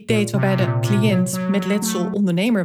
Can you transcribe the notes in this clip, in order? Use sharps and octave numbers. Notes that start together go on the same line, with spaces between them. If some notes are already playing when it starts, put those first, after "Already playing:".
A#2
C3
C3
A#2
C3
F#3
F#3
F#3
A3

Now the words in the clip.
ik deed waarbij de cliënt met letsel ondernemer